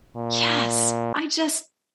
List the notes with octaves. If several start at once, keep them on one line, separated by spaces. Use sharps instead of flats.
A#2